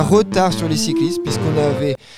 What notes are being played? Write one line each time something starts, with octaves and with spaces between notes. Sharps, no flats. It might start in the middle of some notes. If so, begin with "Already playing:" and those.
Already playing: G3
G2
A2
A2
A3
E4
F4
G2 A#2 A4
G4
A4
C5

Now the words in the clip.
un retard sur les cyclistes, puisqu'on avait